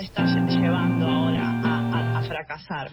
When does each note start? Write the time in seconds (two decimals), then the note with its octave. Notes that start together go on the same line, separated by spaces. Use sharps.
0.18 A#2 F3 C4 G4
0.48 A#2 F3 C4 G4
0.77 A#2 F3 C4 G4
1.06 A#2 F3 C4 G4
1.35 A#2 A#3 G4
1.65 A#2 A#3 G4
1.94 A#2 A#3 G4